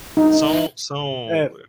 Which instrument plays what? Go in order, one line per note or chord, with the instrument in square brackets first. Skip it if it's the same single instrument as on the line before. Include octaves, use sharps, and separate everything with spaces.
[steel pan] D#4